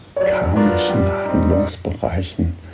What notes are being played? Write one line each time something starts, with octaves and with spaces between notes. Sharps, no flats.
C#5
F#3 D5
B3 D4 F4 A#4
G3
C4 D#4
D5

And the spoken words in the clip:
karmischen Handlungsbereichen